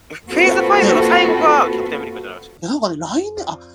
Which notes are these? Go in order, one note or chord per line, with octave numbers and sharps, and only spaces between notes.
A#3 C4 F4 F#4 A4 B4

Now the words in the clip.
フェーズ5の最後がキャプテンアメリカじゃないでしたっいやなんかね、来年、あ、